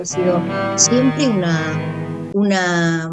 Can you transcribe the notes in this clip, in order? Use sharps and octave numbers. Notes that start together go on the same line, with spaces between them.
A2 D3 F#3 B3 E4
G3
D#3
G#2 D#3 E3 G#3 B3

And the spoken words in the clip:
ha sido siempre una, una